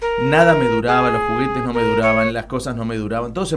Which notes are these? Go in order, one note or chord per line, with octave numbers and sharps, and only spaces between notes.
A#4
G#4
A#4
C#5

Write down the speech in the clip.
nada me duraba, los juguetes no me duraban, las cosas no me duraban, todo se